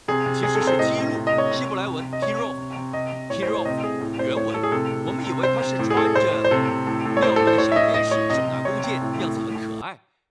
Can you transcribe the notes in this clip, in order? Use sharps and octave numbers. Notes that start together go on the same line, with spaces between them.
C3 G#4
C3
C3 G#4
A4
C3
C5
A2 D#5
A2
C3
D#5
C3
C#5
C3
C3
C3
C3
D#5
C3 C#5
C3
C3
C3
C3 D#5
C3
A2 C#5
A2 C5
C#5
C3 D#5
C3 G#4
A2
A2 C5
A2 C#5
A2 A4
G#4
C3 A4
C3
C3
C3
C3 C5
C3
A2
G#4
A2 A4
A2 C5
A2
C5
C3 A4
C3
A2
A2
C#5
A2 C5
A2 A4
C5
A2 C#5
E5
A2 D#5
A2 D#5
A2 C#5
C3 D#5
C3
C3 C#5
C3
A2
A2
A2
A2